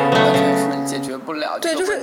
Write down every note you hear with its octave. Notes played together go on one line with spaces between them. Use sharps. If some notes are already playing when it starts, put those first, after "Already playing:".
Already playing: C#3 B3 F#4 A4
F#3 A3
C#3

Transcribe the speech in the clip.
完全是解决不了对，就是。